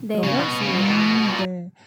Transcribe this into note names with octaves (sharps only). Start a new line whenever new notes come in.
C#3
B2
C#3
B2
A#2
B2
A#2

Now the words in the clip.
네, 그러면? 맞습니다. 음, 네.